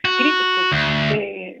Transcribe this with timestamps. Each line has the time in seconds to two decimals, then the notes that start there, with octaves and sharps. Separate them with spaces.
0.05 F#4
0.72 D2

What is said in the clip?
crítico de,